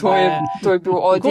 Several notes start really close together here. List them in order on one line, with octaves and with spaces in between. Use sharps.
F5 B5 G5